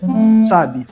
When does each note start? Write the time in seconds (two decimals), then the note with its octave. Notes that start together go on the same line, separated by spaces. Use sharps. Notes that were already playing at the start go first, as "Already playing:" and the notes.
0.02 F#3
0.08 C4
0.13 A3